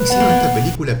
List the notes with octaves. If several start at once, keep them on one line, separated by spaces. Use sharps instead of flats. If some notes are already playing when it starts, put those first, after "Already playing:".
Already playing: B4
B3 F#5
A#3
B3